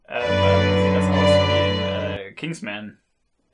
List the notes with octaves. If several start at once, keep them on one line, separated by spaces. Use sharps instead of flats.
F#2 D3 F#3 B4 D5
B4 D5